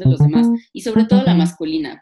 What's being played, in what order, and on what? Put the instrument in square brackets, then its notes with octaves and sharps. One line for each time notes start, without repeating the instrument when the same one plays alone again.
[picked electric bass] C3
D3
A#3
A3
G3
F3